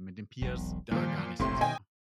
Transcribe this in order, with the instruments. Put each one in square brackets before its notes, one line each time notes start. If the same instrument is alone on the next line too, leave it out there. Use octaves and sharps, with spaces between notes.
[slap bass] E1 B1
[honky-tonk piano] A#2 F3 [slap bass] D#3 G3
[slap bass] F1 A#1 [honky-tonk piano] A2 C3 C6
[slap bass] B2 D#3 [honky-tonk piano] D#5 G5 G#5